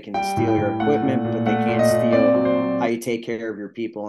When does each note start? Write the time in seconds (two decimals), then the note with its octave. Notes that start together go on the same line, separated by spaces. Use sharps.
0.14 G3 G5
0.37 A2
0.48 G5
0.58 A2
0.80 A3 F#5
1.02 A#2
1.25 A#2
1.46 A3 F#5
1.68 A#2
1.79 D#5
1.90 A#2
2.13 C4 D5
2.34 F#3
2.45 C5
2.55 F#3